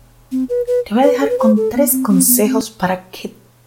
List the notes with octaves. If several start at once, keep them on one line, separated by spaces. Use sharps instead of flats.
C4
B4
B4
B4
A4
B4
C5
A4
B3
C4
C4
B3
C4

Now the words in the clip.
Te voy a dejar con tres consejos para que